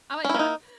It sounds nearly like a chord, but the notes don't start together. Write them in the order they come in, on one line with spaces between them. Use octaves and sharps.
C#4 E4 A#3 D#4